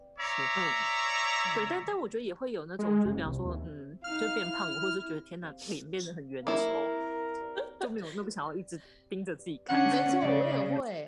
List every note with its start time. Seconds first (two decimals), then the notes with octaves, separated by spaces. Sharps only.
0.19 C#5 D5 E5 A#5
2.79 G#3
3.05 F#1
3.25 C2
3.44 D#2
4.04 D#4 F5 F6
4.44 E4
6.47 A#3 E4 A#4
9.69 D3 C#4 D4 F#5
10.22 C#3 D5